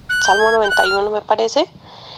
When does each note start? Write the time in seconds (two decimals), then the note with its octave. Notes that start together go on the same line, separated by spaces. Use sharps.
0.09 F#6
0.25 G6
0.39 G#6
0.64 G6
0.70 F#6
0.86 F6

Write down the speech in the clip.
Salmo 91, me parece.